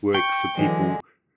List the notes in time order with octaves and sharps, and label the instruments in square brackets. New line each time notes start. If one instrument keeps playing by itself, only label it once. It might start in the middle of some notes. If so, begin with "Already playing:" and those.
[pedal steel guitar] G5 [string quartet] C#6
[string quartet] D3 G#3 [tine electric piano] E3 F#3